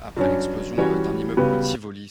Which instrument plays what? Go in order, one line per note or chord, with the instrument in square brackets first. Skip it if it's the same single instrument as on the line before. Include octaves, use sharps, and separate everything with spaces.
[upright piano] G2 F#3 C#4
E3 G3 C#4 F#4 C#5
C#3 G3 B3 F#4 B4